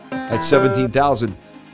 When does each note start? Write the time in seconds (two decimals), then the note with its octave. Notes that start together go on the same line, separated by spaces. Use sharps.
0.12 C4
0.32 E3
0.52 G3